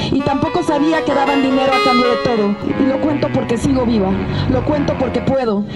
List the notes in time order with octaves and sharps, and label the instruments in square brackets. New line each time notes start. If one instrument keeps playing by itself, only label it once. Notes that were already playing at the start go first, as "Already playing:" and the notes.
[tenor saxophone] D4
B4
E3
B3
B2
A#3
C#4
G#4
C#4
D3
[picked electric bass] G#2
B2
D1
F#2
G1
B1
E2
F2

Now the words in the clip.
Y tampoco sabía que daban dinero a cambio de todo. Y lo cuento porque sigo viva. Lo cuento porque puedo.